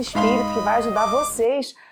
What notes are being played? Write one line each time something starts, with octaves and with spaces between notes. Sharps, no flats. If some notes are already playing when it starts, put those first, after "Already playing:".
G#2 D#5 F5 B5 C6
D6